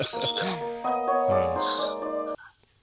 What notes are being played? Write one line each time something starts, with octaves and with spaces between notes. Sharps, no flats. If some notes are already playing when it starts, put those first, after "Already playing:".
Already playing: D#5
A#3
A#3
A#3
B3 D#5
B3 C#5
G#3 D5
D#4 C5
G#3 D5
D#4 D5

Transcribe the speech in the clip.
yeah. Uh,